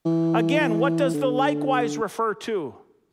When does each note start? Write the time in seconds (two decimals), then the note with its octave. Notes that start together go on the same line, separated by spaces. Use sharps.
0.05 E3
0.60 E3
1.14 D3